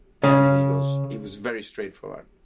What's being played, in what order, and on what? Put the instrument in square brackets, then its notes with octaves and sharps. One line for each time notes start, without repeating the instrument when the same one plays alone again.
[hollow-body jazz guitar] C#3